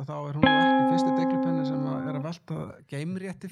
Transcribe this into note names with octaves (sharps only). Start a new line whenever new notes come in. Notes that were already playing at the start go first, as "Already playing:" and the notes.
C4 G#5